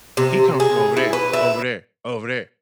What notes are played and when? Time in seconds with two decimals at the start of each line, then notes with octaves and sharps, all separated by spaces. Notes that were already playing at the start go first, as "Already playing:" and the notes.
0.17 C3
0.60 G#4
0.97 E4
1.13 B4
1.33 E5